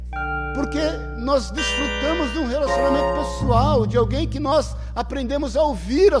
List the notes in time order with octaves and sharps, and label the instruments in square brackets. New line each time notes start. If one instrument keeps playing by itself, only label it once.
[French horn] D3 [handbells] G5 F6
[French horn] G#3 [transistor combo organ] B4 D5 A#5 [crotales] G6 F7 G7
[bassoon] C#3 [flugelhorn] F3 [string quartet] A#5 [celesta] C6 A#6
[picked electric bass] B1 A2 G#3